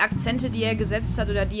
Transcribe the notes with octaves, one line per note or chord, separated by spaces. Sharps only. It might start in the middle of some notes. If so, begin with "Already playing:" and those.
C3 F#3
D1 C2 G3 C4
G#2
A#1 D#2 A2 E3
A#1 E2 F#3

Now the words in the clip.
Akzente, die er gesetzt hat oder die